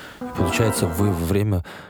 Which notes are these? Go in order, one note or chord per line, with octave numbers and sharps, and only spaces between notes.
B3
A#3 B3 C#4 E4 G4
E5 F5 B5
A#4 C5
A3 A#3
F4 G#4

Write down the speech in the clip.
И получается, вы время